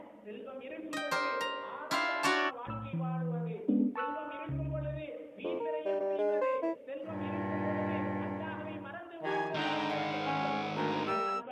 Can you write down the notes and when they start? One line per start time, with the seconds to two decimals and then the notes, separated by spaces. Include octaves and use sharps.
0.93 D#5 G5
1.11 G4 A#4 C5
1.41 A#5
1.91 E4 F4 G4 C5 F5
2.23 D4 F#4 C#5 D5 A5
2.67 B1 A2 E6
2.93 E3
3.68 G#3 B3 C#4 D4
3.95 A5 C#6 E6 F#6
4.49 C#2 C#3
5.44 F2
5.60 A#4
5.85 G3
6.00 G3
6.18 G#3
6.41 C5
6.62 E4
7.05 G2 A#2
9.23 D#3 F3 G4 G#5
9.55 G#2 D3 D#3 F#5 G5 A#5
9.89 F5 F#5
10.26 C#4
10.76 D2 A#4 A#5
11.06 G3 E6